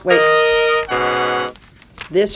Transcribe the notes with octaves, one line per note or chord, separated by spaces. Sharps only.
A#4 D#5
G#2 B2 C#4 F#5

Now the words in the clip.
wait. This